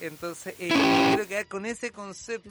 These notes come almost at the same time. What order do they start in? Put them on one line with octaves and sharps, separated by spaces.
E4 C#4 A4 G4